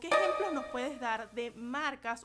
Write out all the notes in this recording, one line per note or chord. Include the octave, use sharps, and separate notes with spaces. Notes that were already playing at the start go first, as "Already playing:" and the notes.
D5 D#5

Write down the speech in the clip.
qué ejemplos nos puedes dar de marcas